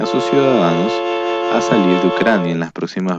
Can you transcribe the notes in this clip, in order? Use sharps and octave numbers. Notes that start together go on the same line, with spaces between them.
F4 A4 C#5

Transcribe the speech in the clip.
a sus ciudadanos a salir de Ucrania en las próximas